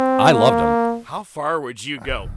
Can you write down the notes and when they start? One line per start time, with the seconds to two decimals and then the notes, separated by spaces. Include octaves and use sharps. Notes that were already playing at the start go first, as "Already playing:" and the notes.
Already playing: C4
0.32 A#3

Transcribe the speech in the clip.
I loved him. How far would you go?